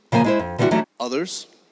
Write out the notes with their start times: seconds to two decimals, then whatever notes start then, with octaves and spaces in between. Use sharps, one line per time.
0.12 C#3 F3 A#3 G5 G#5
0.24 G#3 E4 C5
0.39 F2
0.58 D3 E3 G3 C#4 E4 F#4
0.71 E3 F#3 G3 A3 C#4 D#4